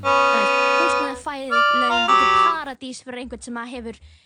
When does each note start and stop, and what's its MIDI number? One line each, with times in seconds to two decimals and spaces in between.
0.06 1.16 59
0.06 1.16 61
1.51 1.88 74
1.51 1.88 89
1.90 2.04 65
1.90 2.04 77
1.90 2.04 82
2.08 2.48 54
2.08 2.48 67